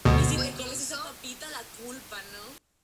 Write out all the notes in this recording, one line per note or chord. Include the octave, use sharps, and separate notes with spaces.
D2 B2